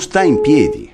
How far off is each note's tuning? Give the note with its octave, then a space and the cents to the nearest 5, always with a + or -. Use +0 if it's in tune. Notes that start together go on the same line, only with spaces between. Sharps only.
G#4 +40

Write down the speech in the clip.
sta in piedi.